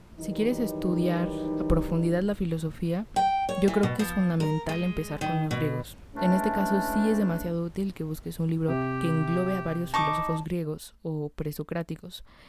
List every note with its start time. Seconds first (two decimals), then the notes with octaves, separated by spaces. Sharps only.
0.18 D#3 E3 F#3 G3 D#4
3.16 G5
3.49 C#5
3.68 E3
3.83 B2
3.99 F3
4.40 A#4
4.69 G#3
5.21 D#3
5.51 B2
6.14 C#3 E3 G#3 A3 C#4 D4
8.68 C3 G4
9.94 D#4 A5 C#6 D6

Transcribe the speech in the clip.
Si quieres estudiar a profundidad la filosofía, yo creo que es fundamental empezar con los griegos. En este caso sí es demasiado útil que busques un libro que englobe a varios filósofos griegos o presocráticos.